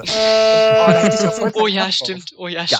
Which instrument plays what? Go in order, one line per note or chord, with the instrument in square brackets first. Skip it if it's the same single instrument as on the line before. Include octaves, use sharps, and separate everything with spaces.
[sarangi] A3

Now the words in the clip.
Und, oh, da hätte ich ja voll Oh ja, stimmt, oh ja, Geil.